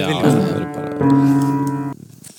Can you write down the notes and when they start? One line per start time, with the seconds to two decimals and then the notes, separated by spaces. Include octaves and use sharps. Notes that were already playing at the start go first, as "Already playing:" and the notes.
0.23 D3
1.01 C#3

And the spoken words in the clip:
við viljum það verður bara uh,